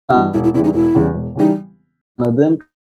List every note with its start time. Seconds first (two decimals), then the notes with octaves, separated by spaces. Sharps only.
0.13 G2 E3
0.34 E1 E4
0.44 E4
0.54 E2 C#3 E3 G3 E4
0.64 D#4
0.74 E1 E4
0.95 E2 C#3 E3 G3
1.14 E1
1.36 C#3 E3 G3 D#4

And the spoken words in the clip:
anladığım